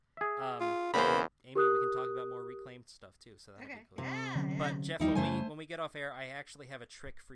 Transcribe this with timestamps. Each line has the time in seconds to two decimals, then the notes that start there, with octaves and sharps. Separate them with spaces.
0.17 G#4 E5
0.61 F4
0.94 E2 C#3 A#3 C5 B5
1.55 G4 A#4 D#6 F#6
3.98 C3
4.35 D3 F#3 C#4
5.00 E2 F3 G3 D#4 E4
5.15 F#2 C#3 G3 A3 C5 G#5